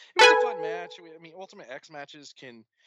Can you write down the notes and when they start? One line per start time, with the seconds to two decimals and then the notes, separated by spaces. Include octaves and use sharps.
0.19 A4 B4 G#5